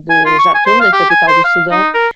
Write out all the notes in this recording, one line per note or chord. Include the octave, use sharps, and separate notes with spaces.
G#5
F4
C#6
G#5
C5
F5
G4
G#5
C5
F5
D#4
A#4